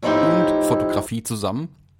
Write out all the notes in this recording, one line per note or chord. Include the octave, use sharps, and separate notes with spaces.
A2 F3 D#4 E4 G4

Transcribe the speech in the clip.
und Fotografie zusammen